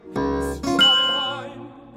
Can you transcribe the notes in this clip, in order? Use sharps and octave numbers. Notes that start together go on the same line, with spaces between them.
C#2
C#4 F4
C5 F6 F#7